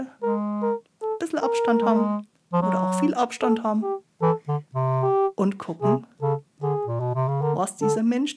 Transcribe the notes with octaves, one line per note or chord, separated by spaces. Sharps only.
G#3 A#4
A#4
A4
A#4
G#3
A3
G#3
F3
F#3
A4
G4
E3 A4
D3
C3
G4
C3 G#4
C#3 A4
D3 G#4
A#2
B2
C3
C#3
D3 A#4
D3 A4